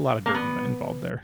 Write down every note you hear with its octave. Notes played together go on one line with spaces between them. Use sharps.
A#3
B3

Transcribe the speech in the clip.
a lot of dirt in, involved there.